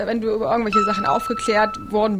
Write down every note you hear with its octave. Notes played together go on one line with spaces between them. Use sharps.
E6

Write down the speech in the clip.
wenn du über irgendwelche Sachen aufgeklärt worden